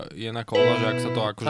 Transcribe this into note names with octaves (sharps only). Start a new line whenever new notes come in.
B2 E4 B4